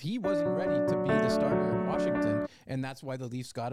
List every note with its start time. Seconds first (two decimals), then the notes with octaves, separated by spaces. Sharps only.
0.24 D4
0.45 F#3
0.67 D4
0.87 F#3
1.09 A3
1.29 D4
1.51 F#3
1.72 F#3
1.93 D4
2.15 D4